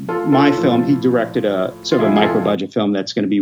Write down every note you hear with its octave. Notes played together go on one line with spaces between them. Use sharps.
F4 A4
F4 A4
A2 F3
F4
F2 C3 F3 E4 G#4
G#4
F4 A4